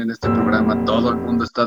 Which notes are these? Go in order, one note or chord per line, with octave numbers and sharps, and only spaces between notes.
F1 A#2 F#3 C4 E6